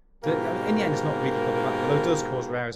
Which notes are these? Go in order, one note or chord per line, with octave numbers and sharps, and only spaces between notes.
G#2 B2 A#3 G4 A#4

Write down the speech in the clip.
that, I mean, in the end, it's not really problematic, although it does cause rows